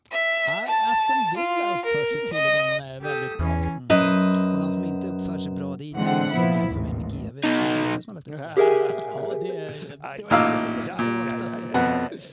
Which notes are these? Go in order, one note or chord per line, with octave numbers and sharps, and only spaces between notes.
E5
A5
F4
A#4
D#5
G4 A4 D#6
E2 E3 C#4
F#2 F#3 B4 C5 D#5
D3 E3 G#3 C4 F#5
A#2 F3 B3 E4
A1 D#2 G#2
B2 D#4
G4 G#4 A#4 E5 G#5
A1 A#2 D#4 F5 D6 E6
A#2
F2 B2 B4 F#5